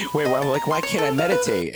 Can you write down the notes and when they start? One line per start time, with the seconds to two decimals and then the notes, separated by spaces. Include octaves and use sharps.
0.01 B5
0.25 D#5
0.42 A5
0.54 A#5
0.71 C6
0.83 C#5
0.98 A4
1.18 F5
1.32 B4
1.47 B4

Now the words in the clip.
Way more. I'm like, why can't I meditate?